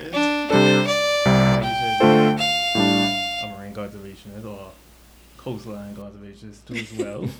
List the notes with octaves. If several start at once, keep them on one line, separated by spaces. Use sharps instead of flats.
D4
C3 G3 D4 A4 C5
D5
C2 C3 G3
G5
D3 A3 F4 A4 C5
F5
A2 G3 D4